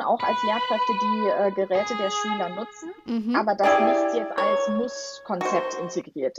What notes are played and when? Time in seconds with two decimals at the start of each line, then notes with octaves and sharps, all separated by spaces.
0.20 B4
1.75 G#4
3.63 E4 G4 G#4 D5
4.38 C#5
5.41 F#4 C5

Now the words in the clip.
auch als Lehrkräfte die äh, Geräte der Schüler nutzen, mhm. aber das nicht jetzt als Muss-Konzept integriert